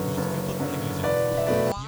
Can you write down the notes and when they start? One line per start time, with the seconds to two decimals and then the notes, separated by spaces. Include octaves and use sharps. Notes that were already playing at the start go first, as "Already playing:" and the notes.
Already playing: F#1 F#2 D3 B4
0.17 F#1
0.60 F#2 D3
1.03 E1 B4 D5
1.38 E5
1.47 B2 A3 B4 D5